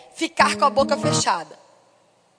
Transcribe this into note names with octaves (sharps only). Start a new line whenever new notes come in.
G#3
A3 D#4
A#2 D#3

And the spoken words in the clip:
ficar com a boca fechada.